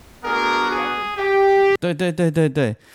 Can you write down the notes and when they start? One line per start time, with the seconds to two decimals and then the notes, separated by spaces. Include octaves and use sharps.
0.23 B3 D4 F#4 G#4 A#4
0.70 G#4
1.17 G4